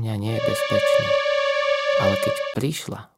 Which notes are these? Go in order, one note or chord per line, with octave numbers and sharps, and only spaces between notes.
C#5 D5